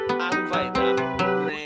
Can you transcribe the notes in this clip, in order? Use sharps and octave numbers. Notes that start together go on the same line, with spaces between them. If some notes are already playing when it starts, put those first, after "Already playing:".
Already playing: G4 A4 B4
B3
D#4
F#3
C4 G4 B4
C3
F#3 G4 B4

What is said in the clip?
Ah, não vai dar. Né?